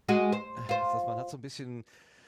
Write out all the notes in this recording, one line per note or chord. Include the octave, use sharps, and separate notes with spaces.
G#3 F#4 G#4
C5
F4 C5